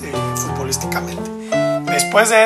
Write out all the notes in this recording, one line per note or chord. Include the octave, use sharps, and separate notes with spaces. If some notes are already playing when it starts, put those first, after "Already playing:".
Already playing: E2
B2 D5
E2
F3
A3
D3 E5
F3 F5